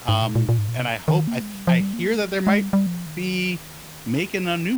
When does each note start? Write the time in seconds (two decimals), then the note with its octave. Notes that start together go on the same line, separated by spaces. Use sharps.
0.09 G#2
0.22 A#2
0.35 A#2
0.49 A#2
0.58 G#2
0.69 A#2
0.78 C3
1.08 D#3
1.27 A#3
1.41 G#3
1.54 G3
1.67 F3
1.80 G3
1.93 A#3
2.07 G#3
2.21 G3
2.47 G#3
2.60 G3
2.73 G3
2.86 F3
3.06 D#3